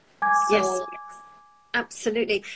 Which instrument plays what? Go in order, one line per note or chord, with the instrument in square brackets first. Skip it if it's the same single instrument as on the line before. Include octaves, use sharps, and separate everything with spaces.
[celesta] G#5 D6 G#6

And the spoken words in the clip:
So, yes, absolutely.